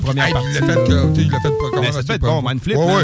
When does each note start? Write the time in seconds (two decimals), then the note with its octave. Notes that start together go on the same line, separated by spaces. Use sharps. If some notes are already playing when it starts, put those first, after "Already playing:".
0.19 A5
0.31 B4
0.47 G6
0.62 E4
0.76 C5
0.88 F2
1.03 D#3
1.17 G2
1.33 A5
1.45 A4
1.60 C6
1.73 F#4